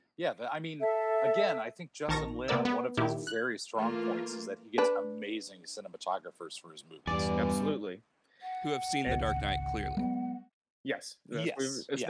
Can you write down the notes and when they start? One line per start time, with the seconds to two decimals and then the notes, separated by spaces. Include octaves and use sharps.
0.80 A4 E5
2.08 A#1 D#3 A#4 A5 C#6 A#6
2.48 C3 A#3 B3 A#4 D5 E6
2.65 B3
2.97 A#2 D#3 E4 G4
3.27 F#6
3.75 E3 A3 A#3 F4
4.78 D4 B4
7.07 E2 G2 G3 B3 D5 G#5
8.42 F#5
9.07 G#1 C#2
9.97 F#3 G#3 B3